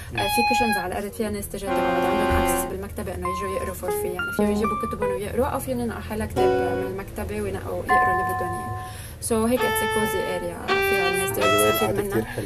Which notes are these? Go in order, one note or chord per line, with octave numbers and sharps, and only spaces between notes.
G#5
F3 F#3 C4
C6
G#4
F6
G#3
D6
B4
C#4 F#4 B4
F#5 C6 A6
A4
G4
E5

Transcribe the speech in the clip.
آه في cushions على الأرض فيها ناس تجي تقعد عندهم access بالمكتبة إنه يجوا يقروا for free يعني فيهم يجيبوا كتبهم ويقروا أو فيهم ينقوا حالها كتاب من المكتبة وينقوا يقروا اللي بدهم إياه. so so, هيك it's cozy area فيها الناس تجي تستفيد منها.